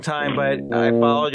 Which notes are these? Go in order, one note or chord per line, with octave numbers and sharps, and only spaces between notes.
C#2
A#2